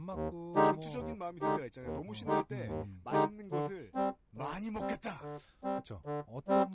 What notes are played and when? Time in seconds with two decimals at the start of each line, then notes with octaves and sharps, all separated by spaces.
0.14 D#2
0.56 D3 G#3 D#4 G4
0.98 D#2
1.41 D3 G#3 D#4 G4
1.83 D#2
2.25 D3 G#3 D#4 G4
2.67 D#2
3.10 D3 G#3 D#4 G4
3.52 D3
3.95 G3 C4
4.37 D3
4.79 G3 C4
5.22 D3
5.63 G3 C4
6.05 D3
6.48 G3 C4